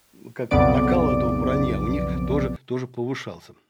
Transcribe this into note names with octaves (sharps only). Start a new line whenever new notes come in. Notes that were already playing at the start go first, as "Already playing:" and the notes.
B1 F2 C#3 B3 D5 D7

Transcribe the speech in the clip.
как-то накал этого вранья у них тоже, тоже повышался.